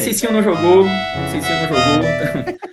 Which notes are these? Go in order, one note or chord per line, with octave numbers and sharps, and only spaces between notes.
D5 E5
G#2 E3 D#5 F5
E5 F#5
F2 C#3 E3
E5 F#5
E2 B2 D#5 F5
D5 E5